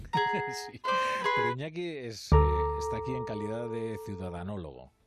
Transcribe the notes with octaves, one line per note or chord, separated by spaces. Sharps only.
G#4 F#5 A#5
B4 C5 D5
G#4 B4 C6
D2 A4 A#5 D6